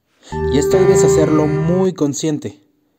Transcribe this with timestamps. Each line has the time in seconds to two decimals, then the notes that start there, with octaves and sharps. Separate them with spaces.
0.32 D#2 G4 A5
0.71 E2 C#3 G3 F4
1.18 E2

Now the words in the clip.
Y esto debes hacerlo muy consciente,